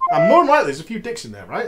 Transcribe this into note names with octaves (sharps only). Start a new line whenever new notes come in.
C6
F5
E5